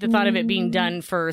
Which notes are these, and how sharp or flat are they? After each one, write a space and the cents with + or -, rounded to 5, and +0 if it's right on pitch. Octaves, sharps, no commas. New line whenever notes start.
A#3 -35